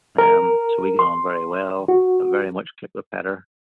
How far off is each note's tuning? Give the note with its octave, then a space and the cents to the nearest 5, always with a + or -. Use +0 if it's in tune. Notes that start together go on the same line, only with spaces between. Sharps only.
A#4 -5
C6 +5
F#4 -5